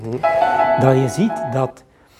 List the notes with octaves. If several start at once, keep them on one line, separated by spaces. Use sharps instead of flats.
E5 G#5
F#5 A5
E5 G#5
E5 G#5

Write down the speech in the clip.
-hmm. Dat je ziet dat